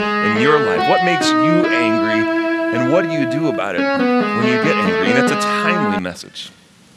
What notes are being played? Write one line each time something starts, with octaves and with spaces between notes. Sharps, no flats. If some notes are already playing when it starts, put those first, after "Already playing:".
Already playing: G#3
A3
F#4
D#4
E4
C#4
B3
G#3
A3
G#3
A3
B3
G#3